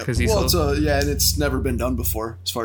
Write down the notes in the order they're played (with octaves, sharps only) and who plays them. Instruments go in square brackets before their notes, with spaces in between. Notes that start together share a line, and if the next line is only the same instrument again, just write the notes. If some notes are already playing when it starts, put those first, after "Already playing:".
[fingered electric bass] C2 F2 B2 F3